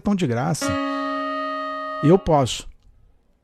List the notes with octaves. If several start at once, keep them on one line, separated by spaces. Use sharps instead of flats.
C#4 D#5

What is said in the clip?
tão de graça. Eu posso.